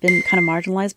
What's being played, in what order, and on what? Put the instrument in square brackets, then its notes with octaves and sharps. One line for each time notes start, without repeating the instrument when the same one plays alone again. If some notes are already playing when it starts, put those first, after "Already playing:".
[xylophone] C7